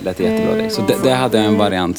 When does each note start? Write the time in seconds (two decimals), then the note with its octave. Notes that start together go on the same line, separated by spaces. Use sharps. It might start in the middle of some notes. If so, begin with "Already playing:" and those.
0.21 A3
0.76 G3
1.31 A3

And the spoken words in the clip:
lät det jättebra direkt. Så det, det hade jag en variant